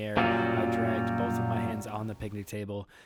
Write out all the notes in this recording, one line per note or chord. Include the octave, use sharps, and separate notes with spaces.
F#2 A#2 F#3 G3 F4 F#4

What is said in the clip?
air i dragged both of my hands on the picnic table